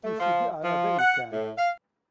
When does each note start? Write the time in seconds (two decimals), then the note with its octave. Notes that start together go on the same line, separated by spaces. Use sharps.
0.04 A3
0.19 F3
0.64 F3
0.99 F#5
1.32 A2
1.58 F5